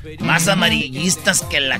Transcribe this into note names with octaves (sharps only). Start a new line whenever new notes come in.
E3
E3
E3
A3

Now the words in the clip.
más amarillistas que la...